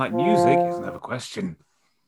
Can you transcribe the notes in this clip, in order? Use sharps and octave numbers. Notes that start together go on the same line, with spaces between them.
F3